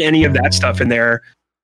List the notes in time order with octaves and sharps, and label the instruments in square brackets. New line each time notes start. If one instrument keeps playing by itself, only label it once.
[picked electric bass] F#2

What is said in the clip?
any of that stuff in there?